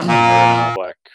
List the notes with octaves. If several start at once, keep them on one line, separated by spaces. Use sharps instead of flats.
A#2